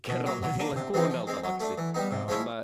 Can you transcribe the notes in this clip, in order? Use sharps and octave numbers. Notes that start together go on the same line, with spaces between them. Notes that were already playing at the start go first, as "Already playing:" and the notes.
B2
F#3 A#3
F#3
A#3 D4
C3
E3 G#3 C4 D#4
F3
G#3 C4
F#3
A3 D4
E3
G3 B3 D#4
C3
F3 G#3 C#4 E4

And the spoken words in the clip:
kerralla mulle kuunneltavaksi. En mä